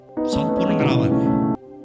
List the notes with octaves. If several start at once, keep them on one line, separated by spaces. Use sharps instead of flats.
B3 D#4
A3 C#4
B3
C#4
G#3 B3
B2 D#3
C#3 E3
A3 C#4
A3 C#4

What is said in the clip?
సంపూర్ణంగా రావాలి.